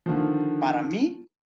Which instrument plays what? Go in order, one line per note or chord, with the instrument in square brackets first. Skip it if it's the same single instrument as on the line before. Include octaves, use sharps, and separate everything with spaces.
[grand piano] D3 D#3 F3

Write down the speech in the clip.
para mí